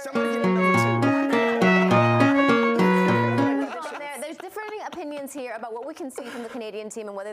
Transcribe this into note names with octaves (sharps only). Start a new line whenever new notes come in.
A#3 C#5
F#3
C#5
A#2
C#4 D#5
A#3 E5
F#3 E5
A#2 D#5
C#4
C#5
A#3
F#3 B4
A#2
C#4